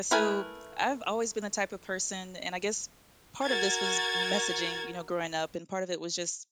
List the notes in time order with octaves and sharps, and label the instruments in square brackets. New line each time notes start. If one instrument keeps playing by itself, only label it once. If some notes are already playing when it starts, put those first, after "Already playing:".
[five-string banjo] A3 E4 A#4 B4 G#5
[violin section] F#4 A#4 G#6 A6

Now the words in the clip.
So I've always been the type of person, and I guess part of this was messaging, you know, growing up, and part of it was just